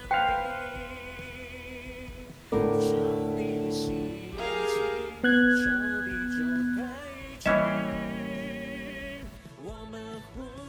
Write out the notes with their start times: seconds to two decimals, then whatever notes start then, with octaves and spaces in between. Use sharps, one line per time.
0.11 B4 C5 F5 G5
2.52 A2 D3 A#4 D5
4.36 G4 G#4 A#4 F5
5.24 B3 F#6 G#6
7.46 E3 G3 A#3 C#4 C#5 D#5 E5